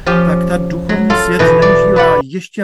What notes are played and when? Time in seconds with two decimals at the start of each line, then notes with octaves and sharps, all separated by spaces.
0.06 F3 C#4 G4
0.89 F#3
1.10 F4 A4 F5
1.39 B2 E3 G5
1.62 D5
1.96 B4 D5 F#5